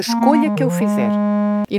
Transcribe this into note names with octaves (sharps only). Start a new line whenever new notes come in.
A#3
A#3
A#3
G#3
D#3
F3
G#3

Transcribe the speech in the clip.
escolha que eu fizer. E